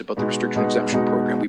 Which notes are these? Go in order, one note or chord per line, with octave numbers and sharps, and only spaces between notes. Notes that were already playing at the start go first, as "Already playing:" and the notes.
B2 G#3 B3 D#4 F#4
B2 G#3 B3 D#4 F#4
B2 G#3 B3 D#4 F#4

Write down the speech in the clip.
about the restriction exemption program. We